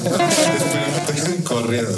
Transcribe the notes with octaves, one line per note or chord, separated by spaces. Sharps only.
E2 F4
E4
D#4
B2 E4
E4
B2
F4